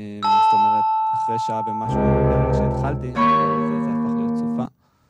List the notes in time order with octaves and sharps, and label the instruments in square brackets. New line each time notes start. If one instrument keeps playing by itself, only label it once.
[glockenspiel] A5 E6
[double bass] C#2 C3
[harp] D#2 A#3 C#5 B5 C#6